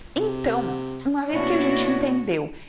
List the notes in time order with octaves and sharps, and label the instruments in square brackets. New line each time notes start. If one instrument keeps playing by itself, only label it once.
[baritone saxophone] C3
[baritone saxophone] B2 [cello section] A#3 C#4 F#4 [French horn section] D4 E4 C#5